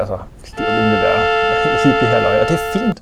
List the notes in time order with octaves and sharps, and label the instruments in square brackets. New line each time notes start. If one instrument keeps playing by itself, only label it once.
[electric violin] A4 F5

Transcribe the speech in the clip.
Altså, gider lige det der hippie her løg. Og det er fint.